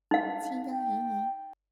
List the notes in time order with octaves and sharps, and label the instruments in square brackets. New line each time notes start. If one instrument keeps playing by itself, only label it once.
[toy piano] D#4 F5
[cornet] G5